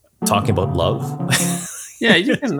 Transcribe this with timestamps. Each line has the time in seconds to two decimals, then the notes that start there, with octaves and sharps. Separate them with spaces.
0.22 F#3 A3
0.41 B2 D3
0.61 A2 C#3
0.81 A2 C#3
1.00 B2 D3
1.19 C#3 F3
1.39 C#3 F3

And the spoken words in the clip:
talking about love. yeah, you can.